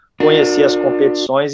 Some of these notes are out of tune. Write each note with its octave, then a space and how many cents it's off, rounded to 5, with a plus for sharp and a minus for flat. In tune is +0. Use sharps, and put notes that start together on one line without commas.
D4 +25 F#4 -45 A#4 -10